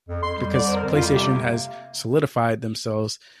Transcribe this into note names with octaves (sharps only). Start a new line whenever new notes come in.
F2
F2 C6
G3
D3 D5
F2 C5
A#4
F2
F4
G3
C3 G4
A#3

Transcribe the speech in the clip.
because PlayStation has solidified themselves